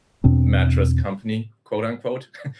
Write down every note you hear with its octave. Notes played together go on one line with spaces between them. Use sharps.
E2 B2 C4 D4